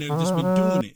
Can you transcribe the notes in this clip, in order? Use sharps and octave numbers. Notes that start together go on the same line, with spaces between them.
D3
E3
F#3
E3
F#3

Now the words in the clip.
they've just been doing it.